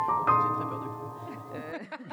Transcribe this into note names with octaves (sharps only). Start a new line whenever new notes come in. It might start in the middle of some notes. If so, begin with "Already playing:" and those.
Already playing: A5 C6
A#5 D6
C6 D#6